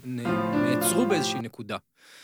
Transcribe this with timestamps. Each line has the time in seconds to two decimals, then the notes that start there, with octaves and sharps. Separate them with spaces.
0.25 A2 F3 F4
0.53 D4
0.81 F4
1.10 G4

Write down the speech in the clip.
נעצרו באיזושהי נקודה.